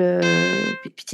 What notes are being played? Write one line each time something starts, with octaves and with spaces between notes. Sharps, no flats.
C5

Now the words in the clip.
Euh,